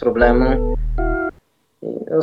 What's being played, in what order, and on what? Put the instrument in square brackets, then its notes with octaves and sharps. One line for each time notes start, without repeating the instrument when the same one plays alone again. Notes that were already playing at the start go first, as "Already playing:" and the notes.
[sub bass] D#1 [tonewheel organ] B3 A4
[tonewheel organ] E4 F#4 F5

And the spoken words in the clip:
problemu. No,